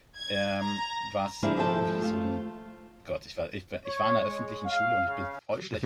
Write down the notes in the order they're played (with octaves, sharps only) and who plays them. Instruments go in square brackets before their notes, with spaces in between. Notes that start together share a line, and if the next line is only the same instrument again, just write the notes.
[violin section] G#6
A#5
[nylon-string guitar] D3 F3 G#3 A#3 D4 E4
D#2 F3 A4 B4 G5 A5
A3 F4
[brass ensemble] C#5
G#3
F5
C#3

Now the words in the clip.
ähm, was wie so ein Gott, ich war, ich, ich war in einer öffentlichen Schule und ich bin voll schlecht